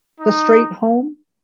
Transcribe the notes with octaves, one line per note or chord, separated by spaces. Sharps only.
D#4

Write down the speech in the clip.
the straight home.